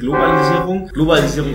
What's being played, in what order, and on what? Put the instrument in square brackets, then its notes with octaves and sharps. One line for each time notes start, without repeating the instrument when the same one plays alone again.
[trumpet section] C#4 F#4 G4 C5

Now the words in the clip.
Globalisierung. Globalisierung